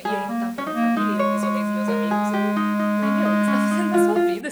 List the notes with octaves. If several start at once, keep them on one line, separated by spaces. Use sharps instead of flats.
G3 G#4
A#3
C#4
D#4
A#3
G#3 D#4
C#5
C#5
A#4
G#4
G4
D#4
D#4
C#4
D#4
C#4
D#4
F4
F4